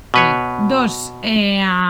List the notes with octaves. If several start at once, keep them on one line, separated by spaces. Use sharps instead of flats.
B2 B4 C#5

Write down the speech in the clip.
Uy, Dos eh,